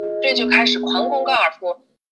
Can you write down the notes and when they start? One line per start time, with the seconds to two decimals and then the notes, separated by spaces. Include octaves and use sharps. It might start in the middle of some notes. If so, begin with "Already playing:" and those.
Already playing: F4 G#4 D#5
0.27 B3 D#4 G#4
0.94 F4 A#4 F5